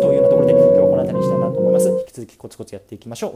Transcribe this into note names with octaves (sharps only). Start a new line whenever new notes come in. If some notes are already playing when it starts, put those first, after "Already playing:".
Already playing: C#2 B2 F#3 B4 C#5
E2 C3 D#3 F#3
F#1 F#2 D#3 F#3
C#2 C3 D#3 F#3 A#4 C5
G#1 G#2 D#3 F#3 A#4 C5